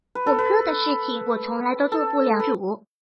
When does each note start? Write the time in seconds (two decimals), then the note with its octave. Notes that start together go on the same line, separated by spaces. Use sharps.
0.15 B4
0.27 A4
0.39 B4
1.92 A4
2.40 B4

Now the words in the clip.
我哥的事情我从来都做不了主。